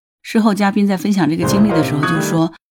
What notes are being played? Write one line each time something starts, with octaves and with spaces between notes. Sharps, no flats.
G1 C#2 A#2 G#3 C5
E4
F#4 A#4 C5 C#5 D#5 F5
C3
F3 C#6 D#6 F#6 G#6
D#3 G3 A3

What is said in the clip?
事后嘉宾在分享这个经历的时候就说，